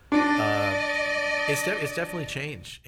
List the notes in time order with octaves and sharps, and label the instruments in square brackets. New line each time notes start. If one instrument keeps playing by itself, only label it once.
[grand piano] D4 [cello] D5 D#5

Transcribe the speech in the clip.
Uh, it's de- it's definitely changed.